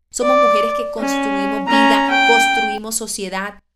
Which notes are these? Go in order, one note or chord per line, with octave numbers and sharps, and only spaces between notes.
D5
C#4
C#4 A#5
G5